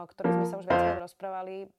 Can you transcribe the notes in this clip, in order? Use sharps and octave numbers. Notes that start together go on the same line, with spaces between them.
F3 A#3
F2 C5 F5